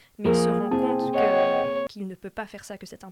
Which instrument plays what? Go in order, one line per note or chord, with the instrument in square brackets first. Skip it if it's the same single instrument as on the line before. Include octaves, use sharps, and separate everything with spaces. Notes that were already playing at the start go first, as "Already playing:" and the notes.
[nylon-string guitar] F3 A#4 [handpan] A#3 G#4
[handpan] C4 [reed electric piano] E4 A5 [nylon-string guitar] G#4
[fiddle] C#5 [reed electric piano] D#5 F#5 G5